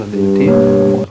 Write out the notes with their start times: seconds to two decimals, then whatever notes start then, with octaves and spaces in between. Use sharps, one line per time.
0.13 G2
0.46 B2 A3 A#3 C#5